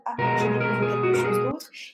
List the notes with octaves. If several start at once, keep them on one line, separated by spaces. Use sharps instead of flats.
B2 G#3 A#4
G#4
A#4
G#4
F#4
A#4
G#4